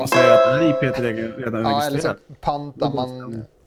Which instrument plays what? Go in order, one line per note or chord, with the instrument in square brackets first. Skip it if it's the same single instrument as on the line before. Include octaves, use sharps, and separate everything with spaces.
[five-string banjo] C5 C#5 E5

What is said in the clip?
de säger att IP är redan, redan Ja, eller så registrerat. pantar man